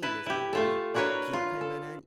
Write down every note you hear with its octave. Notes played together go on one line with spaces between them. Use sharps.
E4 B4 A5
E4 G4
A3 F4 A4
D4 E4 F#4 A#4 B4 C#5
F4
A4